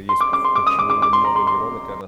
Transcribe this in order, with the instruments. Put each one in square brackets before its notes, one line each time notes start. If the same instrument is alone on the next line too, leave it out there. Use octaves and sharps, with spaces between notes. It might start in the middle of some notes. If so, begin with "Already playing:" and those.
[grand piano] C6
D6
D6
C6
D6
D#6
D6
D6
D6
C6
A#5
C6
C6